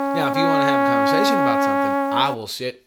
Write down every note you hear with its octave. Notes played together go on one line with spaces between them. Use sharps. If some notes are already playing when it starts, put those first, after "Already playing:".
Already playing: C#4
C#4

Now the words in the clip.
Now, if you want to have a conversation about something, I will sit.